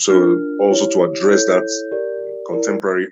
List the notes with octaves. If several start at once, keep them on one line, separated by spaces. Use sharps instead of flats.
D4 F4 A#4 F6
E4 G4 C#5
E4 A4 C#5 G6
G4 A#4 D5
E4 A#4 D5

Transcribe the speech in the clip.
so also to address that contemporary